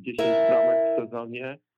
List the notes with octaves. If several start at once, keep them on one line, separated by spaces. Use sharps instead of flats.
E4 A#4 E5